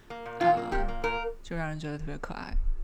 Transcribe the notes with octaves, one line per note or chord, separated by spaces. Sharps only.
A#3
A#2
A#2 F4
A#3
A#2 G4
A#3
A#2 A#4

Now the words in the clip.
啊，就让人觉得特别可爱。